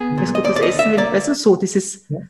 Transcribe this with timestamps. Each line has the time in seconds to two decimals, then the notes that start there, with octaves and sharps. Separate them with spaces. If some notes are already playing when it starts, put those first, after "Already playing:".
Already playing: B3 G#4
0.18 A#2
0.35 D#5
0.44 D#2 D5
0.56 D5
0.63 D#5
0.71 D3
0.79 E5
0.97 A#3 D5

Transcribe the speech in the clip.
Wenn ich gutes Essen will, weißt du, so dieses,